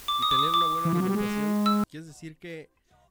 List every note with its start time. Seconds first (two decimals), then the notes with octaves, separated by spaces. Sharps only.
0.08 D6
0.22 D#6
0.31 D6
0.39 D#6
0.54 D6
0.85 E3
0.93 F3
1.00 F#3
1.08 G3
1.15 G#3
1.66 E6